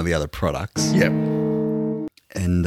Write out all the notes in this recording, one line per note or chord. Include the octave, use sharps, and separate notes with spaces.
D#3 A3 D#4 A4